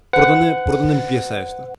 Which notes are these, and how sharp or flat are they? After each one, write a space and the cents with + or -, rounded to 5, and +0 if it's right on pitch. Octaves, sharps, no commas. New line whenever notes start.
C5 -45 F#5 +0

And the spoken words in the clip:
¿Por dónde, ¿Por dónde empieza esto?